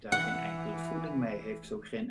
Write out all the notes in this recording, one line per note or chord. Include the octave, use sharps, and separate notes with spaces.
E3 F#5